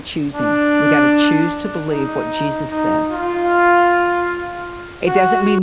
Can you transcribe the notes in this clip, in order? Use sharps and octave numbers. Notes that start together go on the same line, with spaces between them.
D4
D#4
D#4
F4
F#4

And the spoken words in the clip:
choosing. We got to choose to believe what Jesus says. It doesn't mean